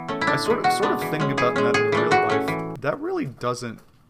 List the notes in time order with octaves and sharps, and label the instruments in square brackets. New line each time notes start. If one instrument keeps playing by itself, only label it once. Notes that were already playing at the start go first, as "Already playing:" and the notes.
Already playing: [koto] E3 B3
A3 C#4
E4
A2 D4
E3 G#3
B2 F#4
G#3 B3 D4
E3
G#3 C#4
E3 G#4
G#3 C#4
A2 G#4
E3 A3 D4
E3 F#4
A3 C#4
E3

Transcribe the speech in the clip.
I sort of sort of think about that in the real life. That really doesn't